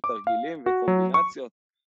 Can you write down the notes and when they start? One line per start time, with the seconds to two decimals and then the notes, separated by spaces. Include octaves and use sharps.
0.04 D6
0.27 F5
0.66 F#4
0.88 F#3
1.14 C#6